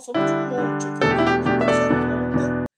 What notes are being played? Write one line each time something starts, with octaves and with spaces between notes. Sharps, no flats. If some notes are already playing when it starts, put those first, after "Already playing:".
D3 G3 D4 E4
D3 G3 D4
E2 B2 A3 D4 A4
G4
E4
G4
E2 B2 A3 D4 G4
E5
A4 D5
E2 B2 B3 D4
E2 B2 B3 D4